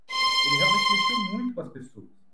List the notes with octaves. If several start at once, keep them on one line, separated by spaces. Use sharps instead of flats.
C6